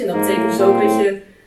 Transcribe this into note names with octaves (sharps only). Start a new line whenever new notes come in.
G#2 A#3
A2
A#2 C4
A2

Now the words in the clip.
En dat betekent dus ook dat je